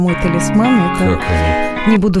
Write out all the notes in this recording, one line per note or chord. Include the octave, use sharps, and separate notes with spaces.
C#3 G#3 D#4 A#4 C#5
F#3 C#4 G#4 C#5
B3 D#4 G#4
B3 F4 B4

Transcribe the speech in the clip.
мой талисман талисман. Это... Как оно? Не буду